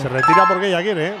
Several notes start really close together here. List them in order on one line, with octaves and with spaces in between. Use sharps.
G#6 E6 A5 C6